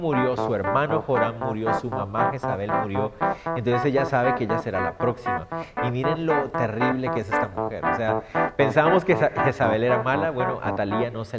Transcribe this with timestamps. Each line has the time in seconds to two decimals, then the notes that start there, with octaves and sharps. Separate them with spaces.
0.13 G3 D4
0.38 A2
0.64 G3 D4
0.89 A2
1.15 G3 D4
1.41 C3
1.66 E3 G3 C4
1.92 C3
2.18 E3 G3 C4
2.43 C3
2.69 E3 G3 C4
2.95 C3
3.21 E3 G3 C4
3.46 E3
3.72 B3 F#4
3.97 E3
4.24 B3 F#4
4.49 E3
4.75 B3 F#4
5.00 E3
5.26 B3 F#4
5.52 E3
5.77 B3 D4 A4 C5
6.04 E3
6.29 B3 D4 A4 C5
6.54 E3
6.80 B3 D4 A4 C5
7.06 E3
7.32 B3 D4 A4 C5
7.57 A2
7.83 E3 B3 D4 G4
8.08 A2
8.35 E3 B3 D4 G4
8.60 A2
8.85 E3 B3 D4 G4
9.11 A2
9.37 E3 B3 D4 G4
9.63 G2
9.89 F#3 A3
10.14 G2
10.40 F#3 A3
10.66 G2
10.91 F#3 A3